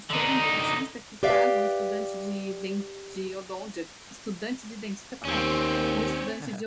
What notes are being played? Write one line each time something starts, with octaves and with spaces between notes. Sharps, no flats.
D3 D#4
G4 B4 D5 E5 F5
D#2 C4 C#4